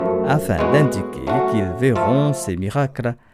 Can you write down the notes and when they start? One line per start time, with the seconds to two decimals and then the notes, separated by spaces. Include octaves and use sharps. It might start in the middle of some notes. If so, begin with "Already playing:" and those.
Already playing: F#2 F3 A3
0.58 A2 G#3 B3 F#4
1.27 F#3 A3 C#4 F#4
1.96 F3 A3 F4 A4